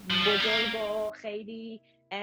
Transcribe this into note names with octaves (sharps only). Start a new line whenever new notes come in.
F3
G3
A#3